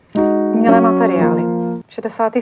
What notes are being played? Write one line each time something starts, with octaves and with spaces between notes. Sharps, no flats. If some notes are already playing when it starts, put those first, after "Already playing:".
G#3 D#4 F#4
F#3 C#4 F#4
F3 A#3 F4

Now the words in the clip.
Umělé materiály. V 60.